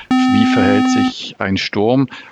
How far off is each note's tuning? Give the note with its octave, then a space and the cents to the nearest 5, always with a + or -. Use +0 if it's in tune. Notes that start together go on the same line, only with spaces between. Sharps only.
C4 -35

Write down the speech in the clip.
wie verhält sich ein Sturm,